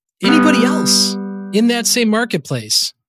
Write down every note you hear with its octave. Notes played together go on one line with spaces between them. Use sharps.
G3 B3